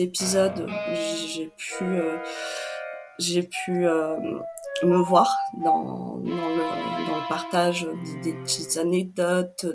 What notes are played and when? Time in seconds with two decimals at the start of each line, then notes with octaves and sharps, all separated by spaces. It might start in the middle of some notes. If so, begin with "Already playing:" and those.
0.20 B1 F#2
0.69 G#3 D#5
1.70 E4 A#4 B4 D#5 F5 F#5
2.34 C5 D5 D#5 F5 F#5
3.54 F#5
3.87 E5
4.63 C#5
4.88 A#5
5.06 G5
5.60 G5
6.26 E4 F4
7.86 C3 F3